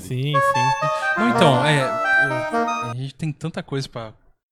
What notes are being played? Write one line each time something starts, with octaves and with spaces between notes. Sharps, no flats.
C#5
A5
D#5
G5
F4
A#3
D4
E5
G5
D#4
A#3
D#6